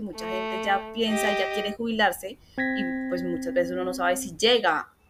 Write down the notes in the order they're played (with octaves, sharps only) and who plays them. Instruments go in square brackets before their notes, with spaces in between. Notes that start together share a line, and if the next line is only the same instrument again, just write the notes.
[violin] A3
G4 D#5
[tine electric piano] C4 G#6 A#6 B6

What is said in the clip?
mucha gente ya piensa y ya quiere jubilarse y pues muchas veces uno no sabe si llega